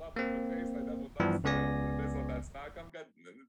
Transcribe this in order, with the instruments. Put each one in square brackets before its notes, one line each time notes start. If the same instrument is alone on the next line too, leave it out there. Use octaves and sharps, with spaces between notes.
[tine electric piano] A#3 C4
G2 E3 F3 B3 D4
C#2 C#3 B3 D5 G#5 A#6